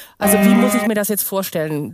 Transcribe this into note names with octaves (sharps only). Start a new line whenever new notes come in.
G3 D#5 G5
G#3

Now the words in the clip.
Also wie muss ich mir das jetzt vorstellen?